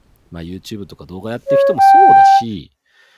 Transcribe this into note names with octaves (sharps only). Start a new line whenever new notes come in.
C#5
G5